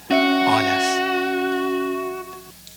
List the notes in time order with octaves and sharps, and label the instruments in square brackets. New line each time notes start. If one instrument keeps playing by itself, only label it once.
[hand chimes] C#4 E5 C#7 [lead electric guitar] F#4